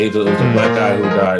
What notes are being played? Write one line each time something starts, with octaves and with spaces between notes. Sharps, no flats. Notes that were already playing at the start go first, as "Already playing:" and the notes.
Already playing: C5
F3 G#3
C5
A#2 A#4
F3 G#3 G#4
A#4